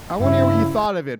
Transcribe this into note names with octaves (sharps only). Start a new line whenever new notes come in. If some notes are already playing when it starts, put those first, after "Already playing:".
G2 C#3 E4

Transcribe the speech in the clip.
I want to hear what you thought of it.